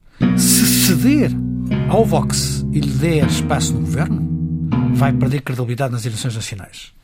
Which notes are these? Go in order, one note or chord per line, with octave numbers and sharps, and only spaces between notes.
B1 B2 F#3 A#3
C#2 B2 G#3
E2 D#3 A#3
C#2 B2 A#3